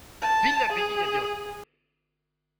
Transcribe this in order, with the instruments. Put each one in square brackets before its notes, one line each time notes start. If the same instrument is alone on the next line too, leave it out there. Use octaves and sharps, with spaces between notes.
[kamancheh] A5
G#4